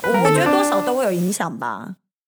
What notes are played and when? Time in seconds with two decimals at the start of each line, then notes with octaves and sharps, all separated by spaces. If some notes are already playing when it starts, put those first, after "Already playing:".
0.04 B4
0.14 A#4
0.25 A4
0.35 C4
0.46 D4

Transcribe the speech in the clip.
我、嗯、我觉得多少都会有影响吧。